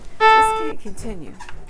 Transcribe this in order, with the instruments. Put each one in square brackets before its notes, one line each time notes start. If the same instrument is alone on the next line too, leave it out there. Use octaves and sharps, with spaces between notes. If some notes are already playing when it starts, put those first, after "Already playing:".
[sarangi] A4